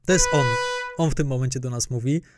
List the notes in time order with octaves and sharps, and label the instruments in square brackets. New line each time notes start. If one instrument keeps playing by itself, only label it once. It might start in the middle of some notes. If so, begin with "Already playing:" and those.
[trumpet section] B4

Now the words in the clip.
To jest on. On w tym momencie do nas mówi.